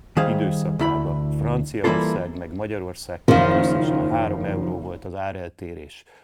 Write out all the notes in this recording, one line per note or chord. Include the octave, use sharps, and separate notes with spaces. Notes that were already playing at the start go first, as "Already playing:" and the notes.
D#3 G3 G#4 C5 F5
D2 E4 B5
E3 G3 A#3 E4 F4 A4
F#1 D#3 F3 F5